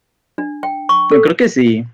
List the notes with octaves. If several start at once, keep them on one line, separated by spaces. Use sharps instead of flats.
D4
G5
C#6
A4